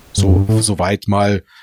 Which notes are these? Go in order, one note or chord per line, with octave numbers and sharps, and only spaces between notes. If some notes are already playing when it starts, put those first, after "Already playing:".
G2
F2
G2
A2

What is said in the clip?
So, soweit mal